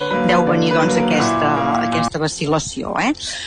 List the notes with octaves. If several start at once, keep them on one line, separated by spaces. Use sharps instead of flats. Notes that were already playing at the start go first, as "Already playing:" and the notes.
Already playing: D3 B4 C#5
F#3 A#3 B4
B4
D3 D5
B4
F#3
A#3
A#4
F#4
A#2 E4
A#3
A#2